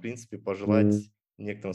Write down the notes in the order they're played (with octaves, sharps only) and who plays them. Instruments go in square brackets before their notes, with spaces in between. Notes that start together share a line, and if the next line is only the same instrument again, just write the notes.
[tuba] G#2